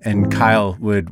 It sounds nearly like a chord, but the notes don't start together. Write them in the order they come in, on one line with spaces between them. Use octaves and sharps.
G#2 E3 C4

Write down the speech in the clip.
and Kyle would